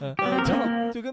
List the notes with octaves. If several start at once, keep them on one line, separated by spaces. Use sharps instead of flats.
G4
B3
C4
A#4
A#3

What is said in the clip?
呃，然后就跟。